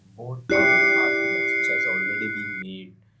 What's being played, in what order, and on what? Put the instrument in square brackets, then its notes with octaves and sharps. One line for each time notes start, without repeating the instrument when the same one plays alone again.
[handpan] E4 G4 D5 [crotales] F#6 C7 C#7